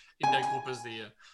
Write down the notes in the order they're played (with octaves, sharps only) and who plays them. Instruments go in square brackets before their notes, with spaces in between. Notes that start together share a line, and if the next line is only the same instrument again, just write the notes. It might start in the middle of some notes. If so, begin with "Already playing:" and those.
[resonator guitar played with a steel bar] G#5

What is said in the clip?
in der Gruppe sehe.